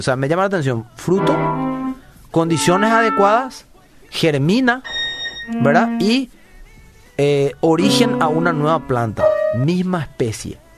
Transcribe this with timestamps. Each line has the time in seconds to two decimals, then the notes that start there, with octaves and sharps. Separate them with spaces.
1.15 D#3 G3 B3 C#4 D4 E4
1.50 C4
2.46 C#4 A4
4.85 A#6
5.46 A#3
7.79 C#3 B3 C#4
9.20 D5 D#5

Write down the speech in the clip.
O sea, me llama la atención, fruto, condiciones adecuadas, germina, ¿verdad? Y eh, origen a una nueva planta, misma especie.